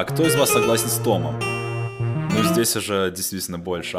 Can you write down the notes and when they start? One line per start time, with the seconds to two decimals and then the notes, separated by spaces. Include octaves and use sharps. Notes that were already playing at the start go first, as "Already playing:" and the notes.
0.09 C#3
0.24 C3 A#4
0.37 A4
0.49 A#2 G#4
0.62 A4
0.67 A#2
1.41 G4
2.00 A#2
2.15 D#3
2.29 E3 D4
2.37 D#4
2.44 F3 E4